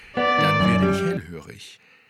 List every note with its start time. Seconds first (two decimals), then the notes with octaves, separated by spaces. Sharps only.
0.17 B3 D5
0.38 D#3
0.60 F#2
0.82 G3